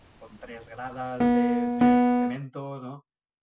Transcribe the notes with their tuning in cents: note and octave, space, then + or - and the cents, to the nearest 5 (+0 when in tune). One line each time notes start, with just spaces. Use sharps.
B3 -35
B3 -10